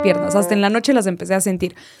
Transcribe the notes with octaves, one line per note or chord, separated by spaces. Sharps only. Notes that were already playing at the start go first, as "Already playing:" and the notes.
Already playing: D4
F3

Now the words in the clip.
piernas. Hasta en la noche las empecé a sentir.